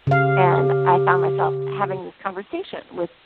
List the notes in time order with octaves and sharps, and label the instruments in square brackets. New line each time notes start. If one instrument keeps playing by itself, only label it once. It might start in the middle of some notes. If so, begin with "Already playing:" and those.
[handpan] C#3 F5 [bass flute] G4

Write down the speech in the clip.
And I found myself having this conversation with